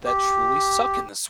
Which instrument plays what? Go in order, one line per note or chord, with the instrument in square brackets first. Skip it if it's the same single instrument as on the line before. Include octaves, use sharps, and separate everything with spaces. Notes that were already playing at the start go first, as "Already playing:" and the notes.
[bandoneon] G4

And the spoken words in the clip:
that truly suck in this